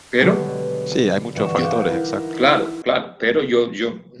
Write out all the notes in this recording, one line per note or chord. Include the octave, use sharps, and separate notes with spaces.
B2 D3 F#3 G#3 D4 G4
G2 E3 E4 F#5 C#6 E7
F5 F#5 C6 D6 G6
D#4 E4 A#4
B6